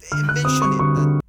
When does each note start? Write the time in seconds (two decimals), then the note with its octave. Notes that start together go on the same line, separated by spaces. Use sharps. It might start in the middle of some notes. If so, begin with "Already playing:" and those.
0.12 D3 F6
0.28 D3 F#6
0.45 C4 D#6
0.62 G3 C#6
0.79 D3 C#6
0.97 D3